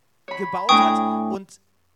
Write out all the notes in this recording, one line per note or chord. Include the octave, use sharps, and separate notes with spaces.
C#5 B5
A2 D4 G5 G#5 C#6 D#6